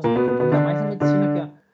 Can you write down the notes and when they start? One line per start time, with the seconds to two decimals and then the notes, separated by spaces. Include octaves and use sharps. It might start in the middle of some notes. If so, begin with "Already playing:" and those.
0.04 A#2 A#3
0.16 B2 B3
0.27 B2 B3
0.40 B2 B3
0.52 D3 D4
1.00 D3 D4